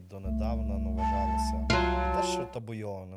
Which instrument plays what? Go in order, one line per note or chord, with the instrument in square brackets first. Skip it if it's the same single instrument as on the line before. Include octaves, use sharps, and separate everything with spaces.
[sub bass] C2 [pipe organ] A3
[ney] A5
[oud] F#3 F4 [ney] A5